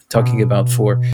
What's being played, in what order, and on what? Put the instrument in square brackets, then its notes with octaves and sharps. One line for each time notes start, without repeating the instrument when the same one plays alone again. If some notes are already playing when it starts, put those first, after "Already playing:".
[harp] B2